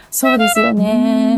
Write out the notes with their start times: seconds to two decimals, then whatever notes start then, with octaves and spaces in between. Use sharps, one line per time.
0.23 E5
0.38 F5
0.55 E5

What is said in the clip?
そうですよね。